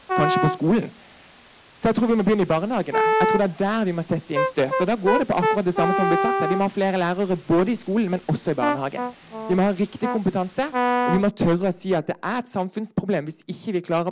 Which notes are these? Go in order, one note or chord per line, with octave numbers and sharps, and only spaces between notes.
F#4
A4
C5
C5
B4
A4
G4
D4
B3
A3
B3
B3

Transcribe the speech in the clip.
kanskje på skolen. Så jeg tror vi må begynne i barnehagene. Jeg tror det er der vi må sette inn støt. Og da går det på akkurat det samme som har blitt sagt her. Vi må ha flere lærere både i skolen, men også i barnehagen. Vi må ha riktig kompetanse, og vi må tørre å si at det er et samfunnsproblem hvis ikke vi klarer